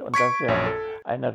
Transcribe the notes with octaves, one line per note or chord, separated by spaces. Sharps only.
C#6 G#6 B6 D7
A#1 F#2 C#5
A4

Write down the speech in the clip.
und dass er eine